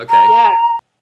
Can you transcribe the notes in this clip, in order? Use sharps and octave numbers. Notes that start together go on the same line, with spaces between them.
A#5